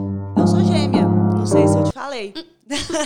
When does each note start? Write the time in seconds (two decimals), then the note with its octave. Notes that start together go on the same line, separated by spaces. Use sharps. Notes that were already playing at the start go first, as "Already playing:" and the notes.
Already playing: G2
0.37 G#2 F3
0.94 G#2 F3
1.51 G2 D#3 G3